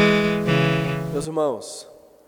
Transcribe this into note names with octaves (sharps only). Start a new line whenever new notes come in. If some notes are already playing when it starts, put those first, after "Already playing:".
Already playing: E3 G#3
C#3 E3